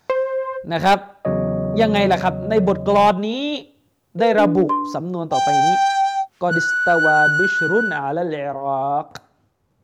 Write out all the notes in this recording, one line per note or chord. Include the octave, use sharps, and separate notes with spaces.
C5
E2 C#3 F#3 C#5 D#5
B4
D4
C6
G5
F#6